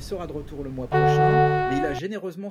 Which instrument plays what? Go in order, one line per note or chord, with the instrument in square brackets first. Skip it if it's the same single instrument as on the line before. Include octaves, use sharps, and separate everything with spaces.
[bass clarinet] D3 [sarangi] F#4